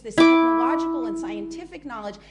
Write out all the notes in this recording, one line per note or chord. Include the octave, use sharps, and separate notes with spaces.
E4 D6